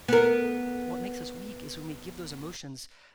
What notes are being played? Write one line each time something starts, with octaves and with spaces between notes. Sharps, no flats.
B3 A#4